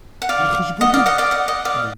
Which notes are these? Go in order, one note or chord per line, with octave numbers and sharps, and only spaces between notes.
F#5
D5 F5
D#5 F#5
D5 F5
D#5 F#5
D5 F5
D#5 F#5
D#5 F#5
D5 F5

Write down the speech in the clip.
על חשבוננו. כן.